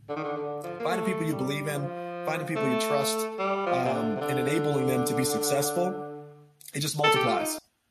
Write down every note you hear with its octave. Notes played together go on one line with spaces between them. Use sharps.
D3
D#3
D3
D3
F3
A#3
A3
G3
F3
A3
G3
F3
C3
D3
C3
D3
A4
G4
F4
D#4